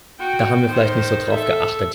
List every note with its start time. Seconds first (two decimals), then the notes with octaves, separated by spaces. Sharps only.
0.20 F#4 G5
0.67 D#3 C5
1.31 A4 E5